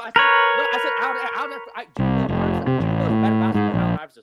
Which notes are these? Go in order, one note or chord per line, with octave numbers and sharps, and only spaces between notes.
A#4 B4 C#5
C2
F1
C3
A1
A2
G#2
A#1